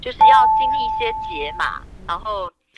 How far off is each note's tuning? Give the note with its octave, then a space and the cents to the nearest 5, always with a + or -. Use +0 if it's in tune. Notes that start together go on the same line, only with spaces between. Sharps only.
A5 -10